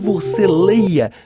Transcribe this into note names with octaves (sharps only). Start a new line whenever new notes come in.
F4
C3 G4
C3
A#4
C3 A4
C3